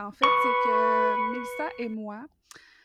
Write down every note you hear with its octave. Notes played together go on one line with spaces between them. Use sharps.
B4 C#6